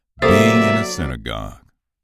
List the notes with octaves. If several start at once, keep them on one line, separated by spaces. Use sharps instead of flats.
C3 F#3 A#3 A4 C5 D5 E5 D#6